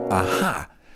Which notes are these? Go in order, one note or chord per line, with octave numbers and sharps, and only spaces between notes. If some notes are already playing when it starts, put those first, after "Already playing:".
Already playing: B2 A#3 C#4